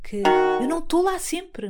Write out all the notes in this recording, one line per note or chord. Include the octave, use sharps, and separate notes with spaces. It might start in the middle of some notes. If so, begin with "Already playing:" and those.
D#3 F#4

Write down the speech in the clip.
que Eu não estou lá sempre.